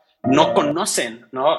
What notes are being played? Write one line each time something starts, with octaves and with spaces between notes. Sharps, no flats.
A#2 F3 D#5 F5
D5 E5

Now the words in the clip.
no conocen ¿no?